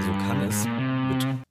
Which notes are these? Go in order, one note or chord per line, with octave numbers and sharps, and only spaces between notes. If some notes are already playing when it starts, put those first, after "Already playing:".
Already playing: G2
G#2
A#2
C3